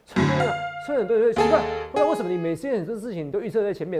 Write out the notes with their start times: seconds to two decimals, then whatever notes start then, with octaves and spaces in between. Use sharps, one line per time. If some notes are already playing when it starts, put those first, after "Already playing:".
0.16 F#2 A2 D3
0.40 F5
1.36 D#2 G#4 A4
1.96 G#4